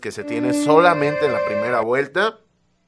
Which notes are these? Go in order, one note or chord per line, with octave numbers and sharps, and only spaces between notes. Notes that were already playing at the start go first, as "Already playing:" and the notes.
D4
C5 D5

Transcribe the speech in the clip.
que se tiene solamente en la primera vuelta.